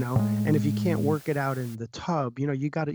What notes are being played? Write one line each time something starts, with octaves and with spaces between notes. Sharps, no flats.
A2 G#3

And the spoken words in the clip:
know. And if you can't work it out in the tub, you know, you got to